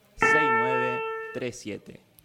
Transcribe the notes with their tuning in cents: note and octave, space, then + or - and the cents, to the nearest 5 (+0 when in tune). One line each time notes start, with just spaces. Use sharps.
A4 +25